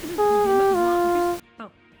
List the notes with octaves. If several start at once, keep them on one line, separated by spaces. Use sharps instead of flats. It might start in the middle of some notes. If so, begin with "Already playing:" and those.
G#4
G4
F4